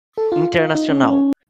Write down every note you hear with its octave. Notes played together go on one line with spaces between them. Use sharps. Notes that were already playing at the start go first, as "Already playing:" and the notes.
A4
F4
D#4
C#4
C#4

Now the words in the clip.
Internacional